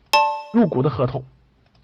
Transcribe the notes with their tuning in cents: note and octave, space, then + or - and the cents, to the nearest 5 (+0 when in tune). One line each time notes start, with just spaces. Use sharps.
D5 +0 A5 +0 C6 +40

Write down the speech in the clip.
入股的合同。